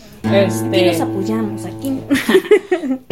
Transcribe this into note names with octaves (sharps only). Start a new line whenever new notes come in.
A2 A#3 E4 F4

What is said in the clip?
Este... Aquí nos apoyamos, aquí.